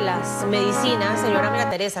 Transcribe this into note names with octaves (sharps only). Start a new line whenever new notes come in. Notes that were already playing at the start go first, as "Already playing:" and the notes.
Already playing: B2 C#4
G#3 D#4
B2 B3
B3
G#3 D#4
C#4
A2 D#4
G#3 C#4 E4 G#4
A2 C#4